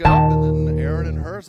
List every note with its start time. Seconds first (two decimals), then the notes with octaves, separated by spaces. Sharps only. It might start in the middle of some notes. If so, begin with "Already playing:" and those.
0.05 D#2 A#2 D#3 A5